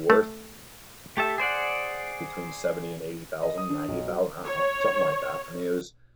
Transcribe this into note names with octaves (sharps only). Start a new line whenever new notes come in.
A3
A3 G4 A4 E5
G#4 C5 D5 F#5
D#5
D#6
D4
B1
F#3
C#5